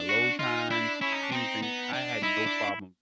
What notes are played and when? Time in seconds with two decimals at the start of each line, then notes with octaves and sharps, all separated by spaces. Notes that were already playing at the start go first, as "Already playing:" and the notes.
Already playing: D4
0.09 F#4
0.39 D#4 F4
0.70 D4 E4
1.01 C#4 E4
1.12 D#4
1.23 D4
1.32 C4 D#4
1.62 B3
1.93 D4
2.23 D#4 E4
2.46 D4